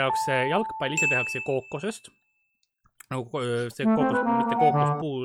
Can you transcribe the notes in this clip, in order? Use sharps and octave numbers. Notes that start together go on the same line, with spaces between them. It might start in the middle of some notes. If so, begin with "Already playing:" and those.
A5
E7
A3
C4
B4
A#3
A#3
F#5
D3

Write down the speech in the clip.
jaoks see jalgpall ise tehakse kookosest. Nagu ko- see kookos, mitte kookospuu